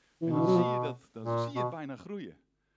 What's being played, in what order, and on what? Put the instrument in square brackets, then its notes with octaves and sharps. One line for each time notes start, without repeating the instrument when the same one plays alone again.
[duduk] B2 [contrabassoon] E3
[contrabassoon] D#3
E3
F#3
F3
[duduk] A#2
B2